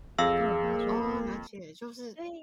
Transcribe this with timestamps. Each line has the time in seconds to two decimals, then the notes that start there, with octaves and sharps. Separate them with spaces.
0.18 F2 G#4 F5 E6
0.63 A#3